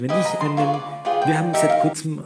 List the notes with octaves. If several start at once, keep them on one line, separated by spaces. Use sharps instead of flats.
G4 B4 D#5 G#5
A#5
C6
F4 G#4 B4 D5 C#6
D6
F4 G#4 B4 D5 G5
G5
D#4 G4 A#4 E5
F5